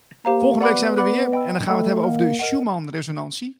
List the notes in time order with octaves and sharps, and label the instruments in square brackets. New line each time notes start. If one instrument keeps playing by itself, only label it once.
[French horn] A#3 [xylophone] G4 C5 F5 A#5
[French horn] B3 [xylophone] D5 F#5 B5 D6 F#6
[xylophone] D5 F#5 B5 D6 F#6
D#5 G5 B5 E6
[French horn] A3 [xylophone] D#5 G5 B5 E6
[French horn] A#3 [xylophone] A#4 D#5 F#5
[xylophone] A#4 D#5 F#5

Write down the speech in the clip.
Volgende week zijn we er weer. En dan gaan we het hebben over de Schumann-resonantie.